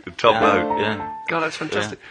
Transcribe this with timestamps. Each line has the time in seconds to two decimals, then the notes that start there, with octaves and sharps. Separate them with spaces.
0.32 G5
0.41 A3 D4 A4 C5 F5
0.70 A#5
1.00 A5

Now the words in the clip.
top Yeah, note. yeah. God, that's fantastic.